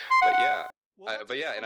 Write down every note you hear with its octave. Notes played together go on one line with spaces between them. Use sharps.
C6
F#5
F#5